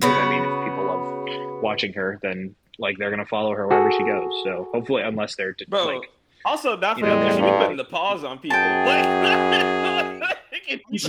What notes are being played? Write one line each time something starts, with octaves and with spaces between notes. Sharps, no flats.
C#3 B3 F#4
F#4 G#4 A4
E2 A2 G3 G#3
G2
F#2 G#4 G5 A5